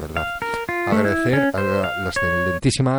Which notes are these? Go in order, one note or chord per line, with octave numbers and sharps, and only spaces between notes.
F5
A#4
F4
A3
E4
C#4
C5
F5
C#5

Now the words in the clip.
verdad. Agradecer a la, excelentísima